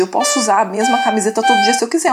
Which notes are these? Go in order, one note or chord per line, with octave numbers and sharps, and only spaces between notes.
D5
G5
G5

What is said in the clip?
Eu posso usar a mesma camiseta todo dia se eu quiser.